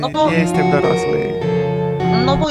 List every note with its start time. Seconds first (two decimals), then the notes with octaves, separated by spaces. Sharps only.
0.14 D#4
0.24 F#2 F3 F4
0.54 F#4
0.83 F#2 F3 A#4
1.41 F2 C#3 F3 A4
2.00 F2 C#3 F3 F#4